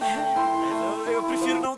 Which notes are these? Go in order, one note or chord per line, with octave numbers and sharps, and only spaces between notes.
A3 G5
A#5
E4 C6
C6
A3
E4
F3